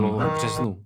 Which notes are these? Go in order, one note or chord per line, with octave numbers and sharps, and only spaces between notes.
D#3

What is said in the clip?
bylo v březnu.